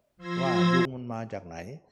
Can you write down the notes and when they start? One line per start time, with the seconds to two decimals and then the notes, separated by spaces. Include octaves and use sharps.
0.17 F3 C6 E6 G#6 A#6